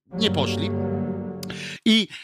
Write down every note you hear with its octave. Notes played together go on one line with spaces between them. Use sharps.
D2 G2 D3 F#3 G3 A#3